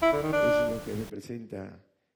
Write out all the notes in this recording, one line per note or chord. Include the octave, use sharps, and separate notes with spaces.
E4
D3
D#3
D4